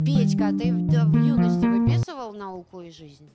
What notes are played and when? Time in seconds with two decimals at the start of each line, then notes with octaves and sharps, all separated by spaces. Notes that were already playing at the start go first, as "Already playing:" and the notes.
Already playing: D#3
0.15 G3
0.39 D4
0.64 F3
0.89 D#3
1.14 A#3
1.37 F3
1.62 A#3
1.87 A#2